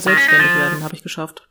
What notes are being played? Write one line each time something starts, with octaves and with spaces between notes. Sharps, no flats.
D#3
C#4
D#4
F3